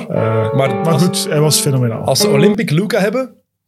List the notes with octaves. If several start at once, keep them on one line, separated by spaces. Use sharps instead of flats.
A4 A#4 C#5
G3
A3
G#3 D5